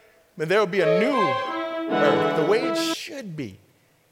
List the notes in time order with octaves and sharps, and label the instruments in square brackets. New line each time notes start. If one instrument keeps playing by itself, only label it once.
[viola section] A4 C#5 D#5
C5 C#5 G5 C6
E4
D3 E3 G#3 A4 E5 F#5
E4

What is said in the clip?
But there will be a new earth, the way it should be.